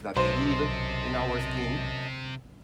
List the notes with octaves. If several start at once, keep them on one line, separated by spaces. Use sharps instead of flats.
B1 F#2 C3 C5 D#5 A5